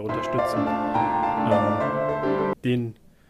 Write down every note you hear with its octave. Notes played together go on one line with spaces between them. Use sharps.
A#2 C5 E5
D5 F5
A3 D4
F5 A5
A#2 G5 A#5
F5 A5
A3 D4
D5 F5
D3 C5 E5
A4 C5
G3 D4 G4
A4 C5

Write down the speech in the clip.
unterstützen, ähm, den